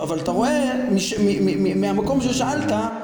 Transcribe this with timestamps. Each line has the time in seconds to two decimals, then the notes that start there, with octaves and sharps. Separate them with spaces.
0.27 B3
1.17 D3
2.04 E2
2.23 C3
2.56 G#2